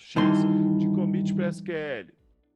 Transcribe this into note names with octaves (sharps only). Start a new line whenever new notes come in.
G2 D#3 E3 C6